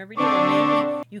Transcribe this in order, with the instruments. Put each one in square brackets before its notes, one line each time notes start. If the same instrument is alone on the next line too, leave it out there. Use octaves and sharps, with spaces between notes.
[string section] D3 C4 D4 [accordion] C#6 D6